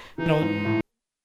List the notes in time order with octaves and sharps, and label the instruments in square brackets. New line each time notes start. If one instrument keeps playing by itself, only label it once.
[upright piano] E3 [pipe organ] D#4
[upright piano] G#2
A2